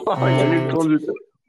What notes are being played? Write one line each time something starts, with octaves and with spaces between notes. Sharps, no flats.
C3